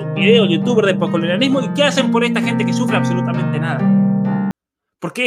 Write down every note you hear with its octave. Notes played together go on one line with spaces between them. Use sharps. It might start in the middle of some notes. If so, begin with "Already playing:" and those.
Already playing: C3 D#3
G3
A2
D#4
F3
A#3
C3
C3
D#3
G3
D2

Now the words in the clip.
un video youtuber de postcolonialismo y ¿qué hacen por esta gente que sufre absolutamente nada? Porque